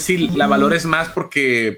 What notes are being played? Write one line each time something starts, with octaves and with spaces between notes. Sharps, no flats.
A#3
F3
G4
G#3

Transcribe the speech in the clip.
si la valores más porque